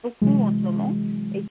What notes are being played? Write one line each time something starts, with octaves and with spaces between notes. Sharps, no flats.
C3 E3 F#3 G#3